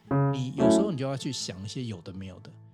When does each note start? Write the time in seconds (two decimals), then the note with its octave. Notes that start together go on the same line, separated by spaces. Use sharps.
0.11 C#3
0.58 F#3 A3 C#4 E4